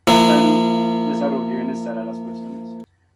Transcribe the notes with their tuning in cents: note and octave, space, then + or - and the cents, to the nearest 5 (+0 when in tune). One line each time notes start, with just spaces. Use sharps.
F3 -30 A#3 -25 E4 +0